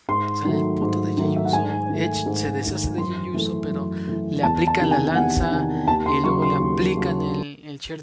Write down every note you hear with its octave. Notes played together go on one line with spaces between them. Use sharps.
G#2 C6
D#3 F#3 A3
G#2
D#3 F#3 A3
E5
F#5
G#2 G#5
D#3 A3
G#2
D#3 A3
F#2 C6
E3 A3
F#2
E3 A3
E2 A5
A5
C3 D#3
G#5
E2 F#5
C3 D#3
D#2 A5
C6
C#3 F#3 C#6
C6
D#2
C#3 F#3